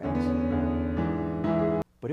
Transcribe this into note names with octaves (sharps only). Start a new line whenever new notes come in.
E2 D3 C#4
B3
C#4
C#4
E2 D3
G#2 E3 D4
G#2 E3 E4
G#4